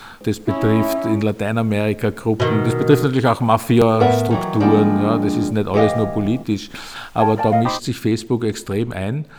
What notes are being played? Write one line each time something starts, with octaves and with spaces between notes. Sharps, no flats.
C#4 D#4 E4
B2 D#3
A2 B3 A#4 B4 E5 F#5
D#3 E3 F#3
D3 F3 G3 G#3 A#3 D4
E3 G4 D#5 F5
A#4 C#5 G5 A5
A#4 D5 G5 A5
A#4 D#5 F5 F#5
D#4 G4 C5 B5